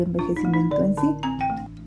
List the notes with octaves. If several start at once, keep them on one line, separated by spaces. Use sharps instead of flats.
D4 F4
D#4
A3
D#4
D3 D5
D3 A5
C4 A#5
G5
A3